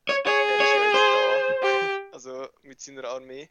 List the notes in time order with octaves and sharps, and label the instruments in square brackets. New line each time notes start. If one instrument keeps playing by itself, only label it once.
[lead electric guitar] C#5
[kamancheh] G#4 [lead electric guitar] C#5
[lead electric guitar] C#5
C5
[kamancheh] G4